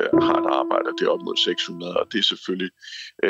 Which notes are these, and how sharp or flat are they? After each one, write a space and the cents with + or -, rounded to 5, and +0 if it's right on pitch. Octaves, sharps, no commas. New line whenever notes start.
E4 +25